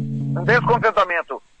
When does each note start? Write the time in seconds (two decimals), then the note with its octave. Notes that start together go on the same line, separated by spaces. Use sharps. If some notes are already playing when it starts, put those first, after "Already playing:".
Already playing: C#3 A3
0.21 C#3
0.47 E3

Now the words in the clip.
um descontentamento